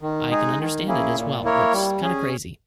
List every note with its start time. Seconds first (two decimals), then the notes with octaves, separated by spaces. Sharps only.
0.02 D#3
0.30 G#3 D#4 G#4
0.59 D#3
0.87 A#3 C#4 E4 G#4
1.16 A#2
1.44 A#3 E4 A#4 C#5
1.73 G3
2.01 C#4 G#4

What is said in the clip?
I can understand it as well, but it's kind of crazy.